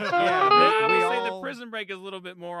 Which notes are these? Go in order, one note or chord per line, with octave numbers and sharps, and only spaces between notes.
F4
F#4
G4
G#4
A4
A4
A#4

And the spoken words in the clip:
Yeah, Then I we- will we say the prison break is a little bit more